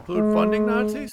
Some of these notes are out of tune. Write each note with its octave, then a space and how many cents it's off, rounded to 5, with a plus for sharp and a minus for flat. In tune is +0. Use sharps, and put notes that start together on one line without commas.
G#3 +35